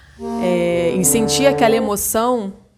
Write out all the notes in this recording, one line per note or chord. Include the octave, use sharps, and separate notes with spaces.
A#3 G4
B2
D3 C4
C#4
C4 C#4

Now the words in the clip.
é, em sentir aquela emoção,